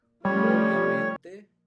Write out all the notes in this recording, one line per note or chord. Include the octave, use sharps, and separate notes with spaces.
F3 G3 A3 C#4 C#5